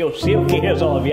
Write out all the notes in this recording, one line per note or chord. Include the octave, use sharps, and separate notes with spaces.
F2 C#3 F3 E4
F4
A4
G4
F4